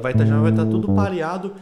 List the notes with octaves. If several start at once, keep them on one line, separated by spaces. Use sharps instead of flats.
A2
G2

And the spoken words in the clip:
Vai tá, já vai estar tudo pareado.